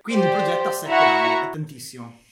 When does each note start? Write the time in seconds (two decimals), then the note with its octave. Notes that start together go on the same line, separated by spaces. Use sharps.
0.13 G4 C5 D5
0.88 E4 F#4 E5 F#5 A#5 C#6